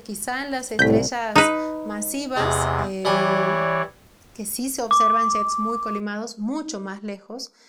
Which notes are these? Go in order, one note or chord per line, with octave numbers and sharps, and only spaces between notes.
C2 A2 A3 G6 B6
D#4 B4
E2 C3 G#3
E3 G3 C#5 D5 G#5
D6